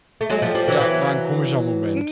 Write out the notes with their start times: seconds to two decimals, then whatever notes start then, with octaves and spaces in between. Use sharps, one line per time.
0.21 A3
0.30 F#3 G#3
0.42 F3 G3
0.55 F3 G3
0.68 E3 F#3
0.80 E3 F#3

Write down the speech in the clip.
Ja, war ein komischer Moment,